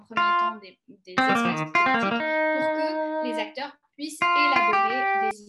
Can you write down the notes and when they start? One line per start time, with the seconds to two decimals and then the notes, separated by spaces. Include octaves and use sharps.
0.17 F4
1.18 C4
1.29 G3
1.35 A#3
1.45 F3
1.52 D#3
1.75 F4
1.86 C4
1.94 A#3
2.03 G3
2.11 A#3
2.20 D#4
4.22 F4
4.56 F4
4.73 G4
4.90 G4